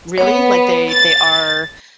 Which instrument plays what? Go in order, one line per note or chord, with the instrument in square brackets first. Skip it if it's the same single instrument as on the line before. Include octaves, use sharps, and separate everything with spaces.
[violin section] B3 [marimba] C#5
[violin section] A6